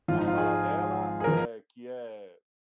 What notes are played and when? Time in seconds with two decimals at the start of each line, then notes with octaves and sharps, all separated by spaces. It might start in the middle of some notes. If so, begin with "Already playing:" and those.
0.08 G#1 G#2 F3 F4
0.18 D#4
0.28 F4
0.38 G#4
1.20 G#4
1.24 F3 A#4